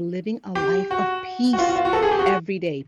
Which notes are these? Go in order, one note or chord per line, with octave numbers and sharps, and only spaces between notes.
G4
F#4
F#4
F4
F#4
F4
F#4
A4
G#4
G4
F#4